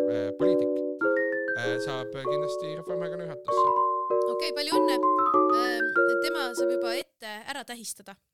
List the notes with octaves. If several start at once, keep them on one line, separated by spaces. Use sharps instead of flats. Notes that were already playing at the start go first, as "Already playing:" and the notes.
Already playing: D4 F#4 B4 D5
D4 F#4 B4 D5
E4 G#4 C5 F6
A#6
A6
G6
E4 G#4 C5
F#4 A4 D5 C#6
F#4 A4 D5
F#4 A#4 D5 C#6
C6
B5
C6
F#4 A#4 D5
D#4 F#4 A4 C#5 B5
C6
E6
D#6
D#4 F#4 A4 C#5 D6
D#6
A6
G6
F4 A#4 C#5 F6
F4 A#4 C#5